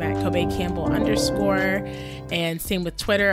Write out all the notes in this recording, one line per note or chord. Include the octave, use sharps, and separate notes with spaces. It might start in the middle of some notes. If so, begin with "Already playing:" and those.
Already playing: G2 G3 G4
D2 D3 G3
C2 C3 E3 D4
C5
C5
D3 G3